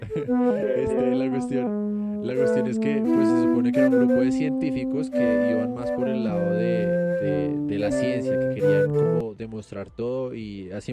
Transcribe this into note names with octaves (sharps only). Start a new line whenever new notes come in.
A4
B3 B4
B4
G#3
D5
C5
A3
B3
C4
B3
B3
G#3
A3 B4
A3
B3 E4
A3
B3
C4 D5
B4
B3
C5
C4
B3 D5
C4
B3 D5
C5
A3
F3 C5
D3
D3 C5
C3 D5
C5
D3 B4
D3
A4
E3